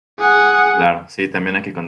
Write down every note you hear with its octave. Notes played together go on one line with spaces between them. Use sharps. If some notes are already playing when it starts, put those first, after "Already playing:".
G#4 F#5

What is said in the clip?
Claro, sí, también hay que